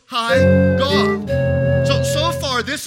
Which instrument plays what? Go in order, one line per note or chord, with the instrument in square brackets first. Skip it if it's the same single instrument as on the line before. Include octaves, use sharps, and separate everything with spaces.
[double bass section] F#2 C#3 F#3 [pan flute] C5
[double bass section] D3 G#3 [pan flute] G4
[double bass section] F1 E2 C3 [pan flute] C#5